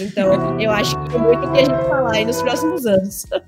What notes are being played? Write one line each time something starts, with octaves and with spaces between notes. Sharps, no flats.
E2 C3 E3 F#4
F#4
G4
F#4
D2 D3
E4
F#4
D2 C3 E3 E4
C5
E5
C5
G2 E3
B4
B4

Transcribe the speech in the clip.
Então, eu acho que tem muito o que a gente falar aí nos próximos anos.